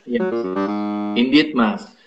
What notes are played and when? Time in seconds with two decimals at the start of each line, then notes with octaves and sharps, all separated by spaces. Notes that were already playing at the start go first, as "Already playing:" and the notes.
0.20 F#3
0.32 A#2
0.43 F#2
0.55 G2
0.67 G#2